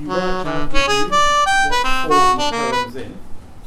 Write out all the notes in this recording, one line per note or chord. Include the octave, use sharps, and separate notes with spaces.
F#3
D3
C#4
G#4
D5
G5
B4
C4
F#4
D4
A#3
B4